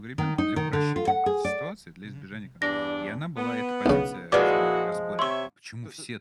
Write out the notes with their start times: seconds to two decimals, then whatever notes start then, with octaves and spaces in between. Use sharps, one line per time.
0.18 D#3
0.38 D#4
0.56 D#3
0.73 D3
0.96 F4
1.08 F#5
1.26 G#4
1.45 D5
2.62 E2 G2 D4 A#6
3.37 B3
3.86 B1 C#3
4.32 A#2 F3 G#3 E4 F#4 B4 D5 D6
5.19 C3 C#5 E5 C6 C#6